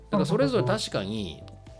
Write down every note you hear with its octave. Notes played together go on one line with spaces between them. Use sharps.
G#3
F#3
E3
D3
B2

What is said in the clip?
だからそれぞれ確かに